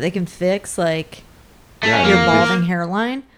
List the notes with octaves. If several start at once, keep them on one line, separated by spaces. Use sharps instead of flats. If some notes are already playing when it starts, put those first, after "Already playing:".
A3
C#4
A#3